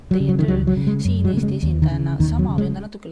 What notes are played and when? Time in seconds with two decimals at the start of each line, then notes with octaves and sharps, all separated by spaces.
0.11 F#3
0.20 C#3
0.29 F#3
0.39 D#3
0.48 C#2 F#3
0.67 F#3
0.77 C#3
0.87 G#3
1.05 F#2
1.25 F#3
1.33 C#3 A#3
1.43 G#3
1.63 D#2
1.82 D#3
1.92 C#3
2.20 D#2 D#3
2.39 F#3
2.48 C#3
2.58 G#3